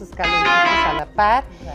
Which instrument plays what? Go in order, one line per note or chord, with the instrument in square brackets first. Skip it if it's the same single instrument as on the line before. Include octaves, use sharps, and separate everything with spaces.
[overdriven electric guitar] G#4
F4
E4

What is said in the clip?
escaloncitos a la par.